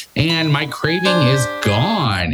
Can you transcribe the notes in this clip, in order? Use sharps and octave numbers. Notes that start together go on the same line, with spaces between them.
B5
G#5
D4 C5
G4
G#4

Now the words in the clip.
and my craving is gone.